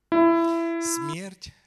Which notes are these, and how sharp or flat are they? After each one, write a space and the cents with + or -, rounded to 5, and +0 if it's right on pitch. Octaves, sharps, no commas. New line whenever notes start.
E4 +20